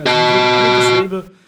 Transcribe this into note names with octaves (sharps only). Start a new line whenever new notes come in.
F#4 D#5